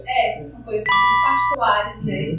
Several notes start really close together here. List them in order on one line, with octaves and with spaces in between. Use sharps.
B6 B5 D6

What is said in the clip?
É, são coisas muito particulares, né?